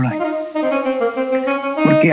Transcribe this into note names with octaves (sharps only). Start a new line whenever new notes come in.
D#4
F4
D#4
D#4
C4
C#4
C4
A#3
C4
C4
C#4
C#4
D#4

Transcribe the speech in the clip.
lo hay? Porque